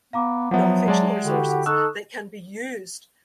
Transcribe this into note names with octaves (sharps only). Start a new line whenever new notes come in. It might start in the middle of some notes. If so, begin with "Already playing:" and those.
B3 F5 A#5 D6
F3 F#3 B3 E5 F#5
G#3 D5 A5
D3 E4 F#4 G4
D#4 A4 C#6 D#6 E6 F#6